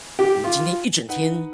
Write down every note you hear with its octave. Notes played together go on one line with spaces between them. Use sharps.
G4
F4